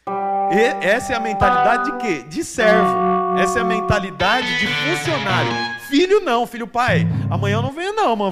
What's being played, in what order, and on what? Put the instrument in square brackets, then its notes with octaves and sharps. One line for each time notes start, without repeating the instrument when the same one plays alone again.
[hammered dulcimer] G3
B3
[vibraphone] F#3 F#4 F5 C#6 D6
[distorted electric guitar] A4
B3
D3
C#3
A#2
G#5
[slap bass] G#2 E3
G#2 C#3 G3 C4